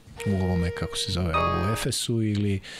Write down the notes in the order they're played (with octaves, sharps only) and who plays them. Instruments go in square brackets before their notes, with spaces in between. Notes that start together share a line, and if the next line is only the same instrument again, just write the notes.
[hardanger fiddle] A#4
[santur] D#4 D5 C#6 [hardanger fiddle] G#4 [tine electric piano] D#6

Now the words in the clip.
u ovome, kako se zove, u Efesu ili